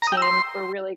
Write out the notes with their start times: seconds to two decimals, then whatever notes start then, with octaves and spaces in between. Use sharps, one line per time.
0.02 A#5
0.07 D#6
0.12 G5
0.17 E6
0.22 C6